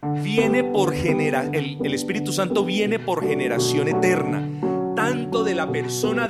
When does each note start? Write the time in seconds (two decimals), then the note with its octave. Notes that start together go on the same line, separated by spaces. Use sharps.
0.03 D3
0.38 G3 B3
0.74 D3
1.08 G3 B3
1.44 D3
1.79 G3 B3 D4
2.15 D3
2.50 G3 B3 D4
2.85 B2
3.21 F#3 A3 D4 F#4
3.57 B2
3.91 F#3 A3 D4 F#4
4.27 D3
4.63 F#3 C#4
4.98 D3
5.32 F#3 C#4
5.68 B2
6.03 G3 B3